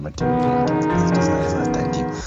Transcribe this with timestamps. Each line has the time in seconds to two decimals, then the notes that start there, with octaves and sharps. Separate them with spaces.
0.20 D#3 B3
0.43 C#3
0.65 D#3 D#4
0.90 F3
1.01 F3
1.12 D#3 C#4
1.58 B3